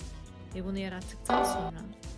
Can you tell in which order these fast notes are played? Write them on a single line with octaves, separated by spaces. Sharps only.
B3 D4 G3